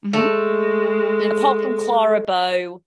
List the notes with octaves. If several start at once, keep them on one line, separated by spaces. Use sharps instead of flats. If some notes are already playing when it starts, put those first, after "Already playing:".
G#3 A3